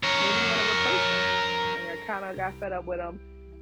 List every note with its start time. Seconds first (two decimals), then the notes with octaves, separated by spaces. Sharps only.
0.03 A#4 C#5